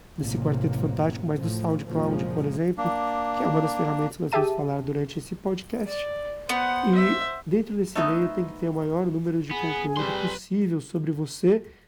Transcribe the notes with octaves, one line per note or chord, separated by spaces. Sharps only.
A1 F#2 C3 A#3
A2 F3
F#2 A#2 C#3 F3 G#3 A#3
A#3 D4
G4 G#4 E5 A5 D#7
D5
B3 C5 F#5
E5
A3 B3 D#4 C5 E5
B3 G#4 G#5
G3 C4 B4 C6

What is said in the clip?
desse quarteto fantástico, mas do SoundCloud, por exemplo, que é uma das ferramentas que nós vamos falar durante esse podcast. E dentro desse e-mail tem que ter o maior número de conteúdo possível sobre você